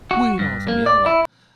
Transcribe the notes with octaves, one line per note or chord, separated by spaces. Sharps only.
F#4
G2
A#3
D5
E4